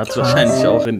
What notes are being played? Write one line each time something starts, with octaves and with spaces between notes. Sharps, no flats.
C5
C#5
D5
D#5
C3 E5
D#5
D#3
D5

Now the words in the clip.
hat Krass. wahrscheinlich auch in